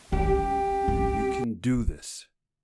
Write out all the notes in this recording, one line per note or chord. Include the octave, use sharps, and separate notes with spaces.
C#4 G4
C4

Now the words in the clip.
You can do this.